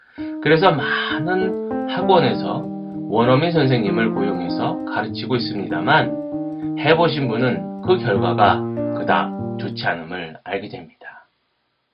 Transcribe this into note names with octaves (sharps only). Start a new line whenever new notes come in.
D#4
D3
A3
D#4
A3
C4
G3
D#3
G3
D#3
D#3
D#4
F3
C4
D#4
D#4
A2
D#3
D#3
D4
D#3
D#3
A#3
D4
G3
A#2
A#2
A#2
D4
G3
A#2